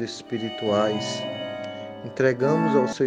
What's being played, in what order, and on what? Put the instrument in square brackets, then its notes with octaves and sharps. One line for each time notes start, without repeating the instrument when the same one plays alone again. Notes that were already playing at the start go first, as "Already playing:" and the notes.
[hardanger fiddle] D#5 F#5
[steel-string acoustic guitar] A2 C3 E4
G#2 C#4
[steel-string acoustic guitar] D#3 [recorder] A3 [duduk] C#4 [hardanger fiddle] A5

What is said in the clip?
e espirituais entregamos ao seu